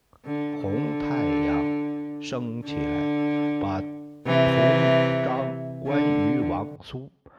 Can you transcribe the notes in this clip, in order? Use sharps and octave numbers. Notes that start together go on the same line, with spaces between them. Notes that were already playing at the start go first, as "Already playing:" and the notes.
D3
D3
D3
C3 E3
D3